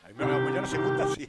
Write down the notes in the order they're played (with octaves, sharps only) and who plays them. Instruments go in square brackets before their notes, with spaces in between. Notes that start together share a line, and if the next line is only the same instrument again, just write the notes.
[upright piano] C2 C3 D#3 [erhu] G4
[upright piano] C2 C3 D#3 [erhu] G4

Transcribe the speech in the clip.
A mellor a segunda si.